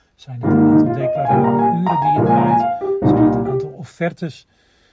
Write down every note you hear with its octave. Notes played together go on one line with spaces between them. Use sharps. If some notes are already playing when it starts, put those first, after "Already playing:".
G#2 D#3 G3 A#3 F4
D#4
D#4
F4
D#5
F5
G#5
A#2 G3 A#3 G5
A#5
G#5
A#5
G#5
A#2 F3 G#3 A#4
G#5
A#5
G#5
F5
G4
C2 A#2 G3 D#4
D#4
G4